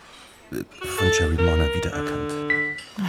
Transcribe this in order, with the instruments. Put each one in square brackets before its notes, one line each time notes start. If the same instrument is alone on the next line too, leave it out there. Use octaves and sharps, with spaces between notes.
[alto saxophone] F#4
A4
A#4
D3
[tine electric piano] B6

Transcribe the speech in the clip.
äh, von Jerry Morner wiedererkannt. Oh